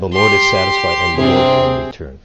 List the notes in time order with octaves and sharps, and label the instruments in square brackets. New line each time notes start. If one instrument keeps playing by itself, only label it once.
[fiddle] G4 C6
[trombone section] G2 C3 [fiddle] C4 G#4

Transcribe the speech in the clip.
The Lord is satisfied and the Lord can return.